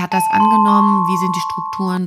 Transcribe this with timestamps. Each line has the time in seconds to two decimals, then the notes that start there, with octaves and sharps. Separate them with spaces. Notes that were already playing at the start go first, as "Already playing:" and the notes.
0.12 A5
0.31 A5
0.40 C6
0.68 C#6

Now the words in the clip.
hat das angenommen, wie sind die Strukturen